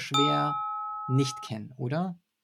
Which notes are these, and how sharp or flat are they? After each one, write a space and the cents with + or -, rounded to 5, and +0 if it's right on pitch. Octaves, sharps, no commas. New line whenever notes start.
G#5 +15 E6 -40